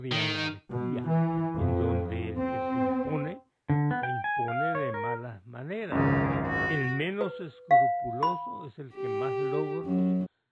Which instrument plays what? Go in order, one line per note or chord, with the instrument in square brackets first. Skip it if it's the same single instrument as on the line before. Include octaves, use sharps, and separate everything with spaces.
[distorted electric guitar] D#3
[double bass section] B2
E3
F2
C4
[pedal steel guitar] D3
B3
G5
G#5
F5
C#5
A#4
[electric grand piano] G#1 C#2 F#2 [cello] C#3 F3
[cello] F#4
[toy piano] B4
F5
B5
[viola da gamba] G4
F#2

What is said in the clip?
de anarquía, en donde el que se impone, se impone de malas maneras? El menos escrupuloso es el que más logros